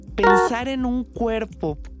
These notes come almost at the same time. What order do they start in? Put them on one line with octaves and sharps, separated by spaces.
A#4 F#4 A5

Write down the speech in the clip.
pensar en un cuerpo